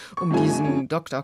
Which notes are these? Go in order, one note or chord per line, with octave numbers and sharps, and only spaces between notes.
C#6
G2 F3 A3 D#4 G#5
F2 C#4